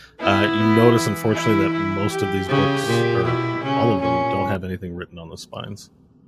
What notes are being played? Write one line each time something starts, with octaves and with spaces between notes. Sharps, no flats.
B3 E4
B3
E3
E4
E4
G4
C#3 G4
A#2
B2 E4
C#3 C#4
A#2 C#4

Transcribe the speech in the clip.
Uh, you notice, unfortunately, that most of these books, or all of them, don't have anything written on the spines.